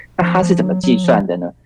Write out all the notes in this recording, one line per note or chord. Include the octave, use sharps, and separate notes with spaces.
F3
F3
F#3
F#3
F3